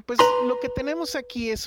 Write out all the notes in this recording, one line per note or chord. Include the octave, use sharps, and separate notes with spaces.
B4 A#5 C6